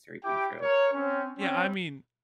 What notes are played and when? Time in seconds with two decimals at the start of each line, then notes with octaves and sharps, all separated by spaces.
0.24 E4 G4 G5 D6
0.61 A#4 C#5
0.94 C4 C#4
1.38 C4 C#4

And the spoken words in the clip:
theory being true. Yeah, I mean,